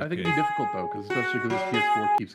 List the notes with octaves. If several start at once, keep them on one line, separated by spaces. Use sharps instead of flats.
G#4
F#4
F#3
G#4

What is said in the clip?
think it'd be difficult though, because especially because PS4 keeps